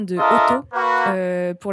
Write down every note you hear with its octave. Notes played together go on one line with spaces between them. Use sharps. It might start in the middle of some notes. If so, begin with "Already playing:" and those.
D4 F4 A4 A#4 D#5 E5
A#3 F#4 B4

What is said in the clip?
de auto pour